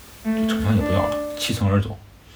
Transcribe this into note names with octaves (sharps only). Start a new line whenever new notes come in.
A3
D4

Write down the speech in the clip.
就城墙也不要了，弃城而走。